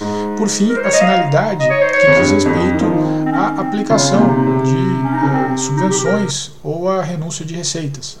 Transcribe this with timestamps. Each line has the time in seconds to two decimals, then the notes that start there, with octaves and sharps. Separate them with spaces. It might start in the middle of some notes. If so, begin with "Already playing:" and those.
Already playing: G#2
0.69 A#4
0.77 C5
0.84 C#5
0.93 D#5
1.01 F5
1.59 D#5
1.70 C#5
1.82 C5
1.93 C#5
2.07 F2
2.17 G2
2.46 F2
2.74 D#3
2.81 F3
2.89 D#3
3.04 C4
3.26 C4
3.32 C#4
3.60 C4
3.89 C#3 F4
4.13 A#2
4.18 C3 D#4
4.47 C3
5.04 C#4
5.13 D#4
5.22 C#4
5.33 C4
5.77 D#4
5.91 G4
6.05 A#4